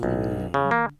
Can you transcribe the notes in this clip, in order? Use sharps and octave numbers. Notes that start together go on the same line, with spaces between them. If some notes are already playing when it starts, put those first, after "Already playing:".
B1
C#3
A#3